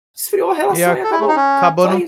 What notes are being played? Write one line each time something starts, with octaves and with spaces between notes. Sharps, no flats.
A4
E4
A3
D#4
C#4